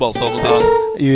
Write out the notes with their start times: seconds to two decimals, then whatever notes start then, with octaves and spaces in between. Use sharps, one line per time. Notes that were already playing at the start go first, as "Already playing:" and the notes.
0.15 G4
0.26 A4
0.38 D#4
0.49 A4
0.60 A#4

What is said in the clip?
Balstad og tips. Ja.